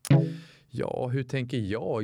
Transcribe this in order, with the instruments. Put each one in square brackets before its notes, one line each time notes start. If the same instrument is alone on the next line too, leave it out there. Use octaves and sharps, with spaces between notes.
[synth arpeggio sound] C#3 E3